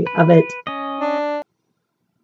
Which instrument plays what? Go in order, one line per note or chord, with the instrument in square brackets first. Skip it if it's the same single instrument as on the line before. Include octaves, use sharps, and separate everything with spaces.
[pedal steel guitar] B4
C#4 D#5
[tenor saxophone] D4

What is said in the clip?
of it,